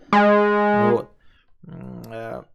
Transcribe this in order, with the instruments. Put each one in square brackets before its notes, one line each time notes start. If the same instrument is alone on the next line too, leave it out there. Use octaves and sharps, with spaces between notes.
[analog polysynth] G#3